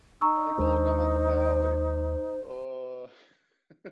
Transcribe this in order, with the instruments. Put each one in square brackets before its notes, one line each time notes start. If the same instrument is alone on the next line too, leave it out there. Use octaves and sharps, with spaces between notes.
[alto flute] D#4 [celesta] A#5 C#6 E6
[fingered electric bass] D#2 G#3 D4 [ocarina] C5